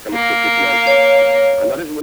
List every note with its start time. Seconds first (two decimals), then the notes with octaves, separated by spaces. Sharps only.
0.14 A#3
0.87 C#5